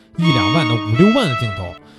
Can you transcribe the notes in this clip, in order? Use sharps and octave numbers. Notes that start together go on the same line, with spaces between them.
D#4 C#6
E5